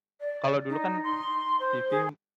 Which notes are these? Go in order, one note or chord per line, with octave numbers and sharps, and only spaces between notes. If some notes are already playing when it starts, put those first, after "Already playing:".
D5
D#4
C6
C5
G#4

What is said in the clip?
kalau dulu kan TV,